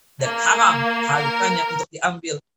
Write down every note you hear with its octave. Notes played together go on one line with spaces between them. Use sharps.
A#3
A#4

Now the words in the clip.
dan haram hartanya untuk diambil